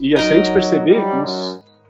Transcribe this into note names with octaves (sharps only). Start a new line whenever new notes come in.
F#3 D#4 A#4
F#3 G3
F#2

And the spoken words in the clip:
E se a gente perceber, os,